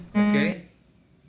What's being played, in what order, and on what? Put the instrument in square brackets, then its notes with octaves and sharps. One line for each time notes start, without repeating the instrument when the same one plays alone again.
[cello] G#3